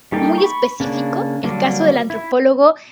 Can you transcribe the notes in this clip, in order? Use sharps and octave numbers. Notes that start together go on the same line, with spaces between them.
G3 A#3 D#4 A4 G5
B5 C#6
C#3 A#3 D4
D3 F#3 G3 A#3 D4
E4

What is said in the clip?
muy específico, el caso del antropólogo